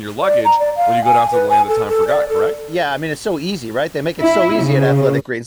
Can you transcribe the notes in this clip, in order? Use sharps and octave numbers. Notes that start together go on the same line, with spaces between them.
D5
A#5
D5
F5
G#5
B4
G#5
A4
A4
D5
A4
E4
C#3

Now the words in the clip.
your luggage when you go down to the land that time forgot, correct? Yeah, I mean, it's so easy, right? They make it so easy at Athletic Greens.